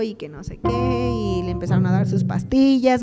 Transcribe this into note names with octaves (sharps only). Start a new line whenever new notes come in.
C#2 A2 F4 F5 C6
G#2 B2 D3 F3 F#3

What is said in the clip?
y que no sé qué, y le empezaron a dar sus pastillas.